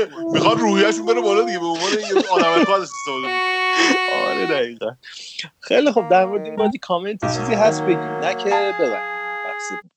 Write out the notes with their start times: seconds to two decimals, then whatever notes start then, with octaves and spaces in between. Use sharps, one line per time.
0.15 E4
1.04 F4
2.36 D5
2.91 C#6
3.25 F#4
5.96 A#3
6.35 D#3
6.57 G#3 A#4 G5
7.22 B1 G#3 G4
7.34 F#3 A#3
7.65 D#3
8.51 G#4 F5 G#5 A5